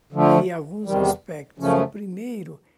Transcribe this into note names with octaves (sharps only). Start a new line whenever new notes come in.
D3 F3 A3
E2 C3 D#3 G3
F#2 C#3 F3 A3 C#4